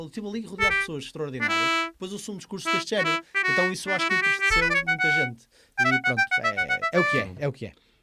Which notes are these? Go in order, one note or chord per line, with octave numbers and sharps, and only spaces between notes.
A4
G4
D4
E4
E4
F#4
E4
G4
F#4
D4
E4
F#4
G4
G4
A4
B4
D5
C#5
F#5
F#5
G5
E5
F#5
F#5
G5
F#5
E5
F#5
F#5
E5
D5